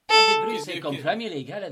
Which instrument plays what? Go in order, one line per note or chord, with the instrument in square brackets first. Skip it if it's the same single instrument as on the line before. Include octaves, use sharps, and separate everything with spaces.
[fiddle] A4